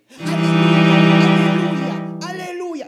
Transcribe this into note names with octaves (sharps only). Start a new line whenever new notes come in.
E3 G3 D#4